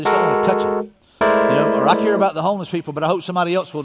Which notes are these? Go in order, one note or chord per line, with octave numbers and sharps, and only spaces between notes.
G#3 F#4 A4 A#4
G#3 A3 E4 A#4 C5 D5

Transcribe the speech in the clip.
just don't want to touch them. You know, or I care about the homeless people, but I hope somebody else will